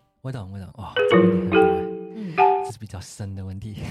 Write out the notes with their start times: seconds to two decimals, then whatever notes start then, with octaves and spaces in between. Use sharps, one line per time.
0.96 G#4 B4
1.11 F3 F#3 E4 F4 A#4
1.52 E4 G4 A4 G5
2.38 G4 F#5 G#5 A5